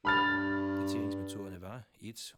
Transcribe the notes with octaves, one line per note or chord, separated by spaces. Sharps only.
G2 B5 F6 A6